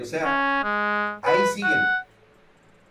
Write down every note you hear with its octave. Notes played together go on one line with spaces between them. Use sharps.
C#4
G#3
B4
F#5